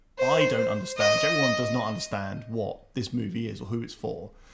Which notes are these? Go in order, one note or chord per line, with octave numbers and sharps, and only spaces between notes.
C5
D#5